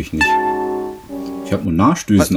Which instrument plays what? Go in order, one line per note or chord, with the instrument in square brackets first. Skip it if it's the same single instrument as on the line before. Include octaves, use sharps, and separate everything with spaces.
[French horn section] G#2 C#4 F#4 [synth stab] A5
[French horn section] F#2 G3 C#4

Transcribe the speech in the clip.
ich nicht. Ich habe Monarchdüsen